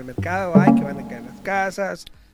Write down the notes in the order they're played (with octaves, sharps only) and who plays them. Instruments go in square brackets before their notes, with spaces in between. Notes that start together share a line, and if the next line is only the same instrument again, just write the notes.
[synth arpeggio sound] G2
D3 G3
A#3 C#4